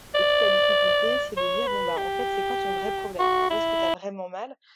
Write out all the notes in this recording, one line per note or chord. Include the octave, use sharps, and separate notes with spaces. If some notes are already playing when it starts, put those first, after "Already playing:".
D5
C#5
B4
G4
F#4
E4